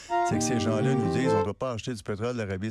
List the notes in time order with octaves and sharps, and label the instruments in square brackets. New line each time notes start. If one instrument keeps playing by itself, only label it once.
[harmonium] F4 F5 A#5
[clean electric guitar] D#2 A#2 D#4 [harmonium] G4
[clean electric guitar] C#3 A#3
D#3 E3 C4
[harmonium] A4 C5